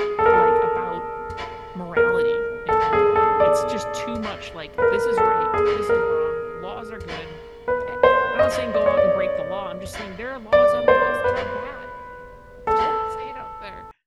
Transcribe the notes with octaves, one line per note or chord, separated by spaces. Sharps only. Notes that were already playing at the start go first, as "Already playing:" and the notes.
Already playing: G#4
A4
A#4
A4
A#4
A4
G#4
A4
D5
B4
A#4
A4
G#4
A#4
B4
C5
D#5
D5
C#5
D5
D5
C5
B4
A4